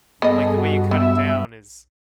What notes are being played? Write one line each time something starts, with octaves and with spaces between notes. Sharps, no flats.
G2 B3 G#4 A4 D#5
F#4
B3 E5 E6